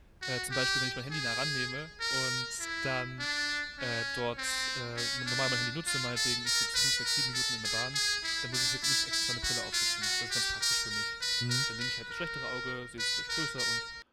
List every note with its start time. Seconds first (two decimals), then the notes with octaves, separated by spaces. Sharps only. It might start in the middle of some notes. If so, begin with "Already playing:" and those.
0.22 F#4
0.51 G4
1.11 G#4
2.00 A#4
2.60 E4
3.19 D4
3.79 C#4
4.38 C4
4.97 C#4
5.27 D4
5.87 F4
6.15 A4
6.46 A#4
6.75 B4
7.05 A#4
7.34 A4
7.64 G#4
7.95 G#4
8.24 E4
8.53 D4
8.83 E4
9.12 E4
9.43 F#4
9.73 F4
10.02 F#4
10.31 G4
10.61 A#4
10.90 A#4
11.21 B4
11.50 A#4
11.79 B4
12.10 A#4
12.99 B4
13.29 A#4
13.58 A#4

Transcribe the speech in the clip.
äh, zum Beispiel, wenn ich mein Handy nah rannehme und dann äh, dort äh, normal mein Handy nutze, meinetwegen, ich sitze 5, 6, 7 Minuten in der Bahn, dann muss ich mir nicht extra eine Brille aufsetzen. Das ist ganz praktisch für mich. hm. Dann nehme ich halt das schlechtere Auge, sehe es dadurch größer und